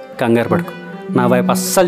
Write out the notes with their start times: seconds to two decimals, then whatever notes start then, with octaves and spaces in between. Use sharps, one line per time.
0.49 F3
1.09 F#3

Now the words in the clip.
కంగారు పడుకు. నా వైపు అస్సలు